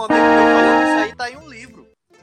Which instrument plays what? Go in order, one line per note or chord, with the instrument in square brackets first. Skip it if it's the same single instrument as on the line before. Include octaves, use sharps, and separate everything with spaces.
[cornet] A#3 [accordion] C4 G#5 A#5 [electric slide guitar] D#4